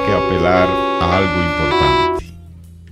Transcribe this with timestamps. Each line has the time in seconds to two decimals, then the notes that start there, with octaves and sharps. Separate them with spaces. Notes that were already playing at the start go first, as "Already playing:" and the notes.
Already playing: C#4 B4
0.09 G4
0.24 F#4
0.38 F4
0.53 C#4
1.12 D4
1.63 F4
1.71 E4 F#4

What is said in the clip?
que apelar a algo importante,